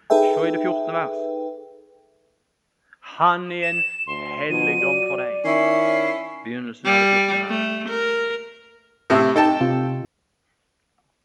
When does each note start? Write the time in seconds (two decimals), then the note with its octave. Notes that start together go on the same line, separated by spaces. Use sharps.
0.10 D#4 G#4 A4 B4 E5 G5
3.62 E7
4.07 D2 C6
4.49 B2 F3 D#7
4.81 F#3 D5
5.45 D#3 C#4 E4 C7
6.85 G3
7.48 A3
7.89 A#4
9.10 A2 C3 E4
9.36 D#4 A4 G5 A5
9.61 C3 F4